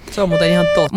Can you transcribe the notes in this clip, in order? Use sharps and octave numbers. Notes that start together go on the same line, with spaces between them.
D5